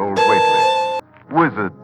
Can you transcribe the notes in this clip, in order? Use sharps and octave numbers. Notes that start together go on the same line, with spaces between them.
A#4 B4 A5 G#6
C5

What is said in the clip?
old Whately, Wizard